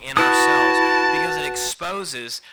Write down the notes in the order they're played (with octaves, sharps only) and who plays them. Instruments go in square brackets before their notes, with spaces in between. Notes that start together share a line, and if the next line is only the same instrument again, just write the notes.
[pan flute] E4 [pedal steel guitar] F#4 B4 D#6 [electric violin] A5